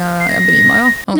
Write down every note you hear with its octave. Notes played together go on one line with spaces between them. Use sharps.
C7
A#6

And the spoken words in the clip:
Jeg, jeg bryr meg jo om